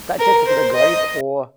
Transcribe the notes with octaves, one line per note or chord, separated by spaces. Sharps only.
A#4
C5
D#5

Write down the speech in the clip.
та часть, которая говорит о